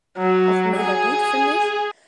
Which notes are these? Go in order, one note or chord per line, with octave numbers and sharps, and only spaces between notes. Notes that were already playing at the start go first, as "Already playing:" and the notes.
F#3
G#4